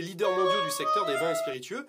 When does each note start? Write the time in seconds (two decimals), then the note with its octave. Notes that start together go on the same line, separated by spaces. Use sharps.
0.24 C#5
0.38 D5
0.44 C#5
0.83 D#5
1.02 E5
1.14 F5
1.22 E5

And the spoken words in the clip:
leaders mondiaux du secteur des vins et spiritueux.